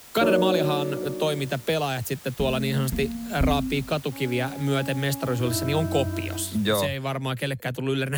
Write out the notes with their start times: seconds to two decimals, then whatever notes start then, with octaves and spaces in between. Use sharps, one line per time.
0.21 F#3 A#3 D4 D#4 C#5
2.40 A3
2.92 A#3
3.41 C4
4.12 C#4
5.39 F#2 D#4 E4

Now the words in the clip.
Kanadan maalihan toi, mitä pelaajat sitten tuolla niin sanotusti raapii katukiviä myöten mestaruisuudessa, niin on kopios. Joo. Se ei varmaan kellekään tullut yllärinä.